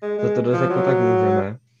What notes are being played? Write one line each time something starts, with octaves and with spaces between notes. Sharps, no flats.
G#3
G#3
F3
F#3